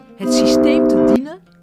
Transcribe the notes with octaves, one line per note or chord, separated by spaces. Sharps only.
B3 D#4 G4 C5 E5
B3 D#4 G4 C5 E5